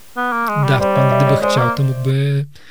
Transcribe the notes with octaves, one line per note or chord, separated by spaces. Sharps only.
B3
A#3
G#3
G3
G3 C5 D5
C#5 D#5
D5 E5
C#5 D#5
G#3 C5 D5
A#3